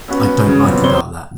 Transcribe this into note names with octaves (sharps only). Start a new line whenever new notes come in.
B3 C#4 F#4
C#3
A#2 F#3 B3 C4
C3 C5 C#5 G7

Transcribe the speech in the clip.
I don't like about that.